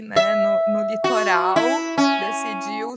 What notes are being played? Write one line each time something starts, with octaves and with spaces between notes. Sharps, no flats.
E5
F#4
E4
C#4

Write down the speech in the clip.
né, no, no litoral, decidiu